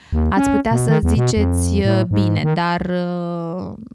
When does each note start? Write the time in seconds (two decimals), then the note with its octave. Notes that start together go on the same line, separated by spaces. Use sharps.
0.13 D#2
0.37 C#4
0.71 B2
0.89 D#3
1.03 E2
1.16 B2
1.37 F2
1.85 A2
2.11 G#2
2.44 D#3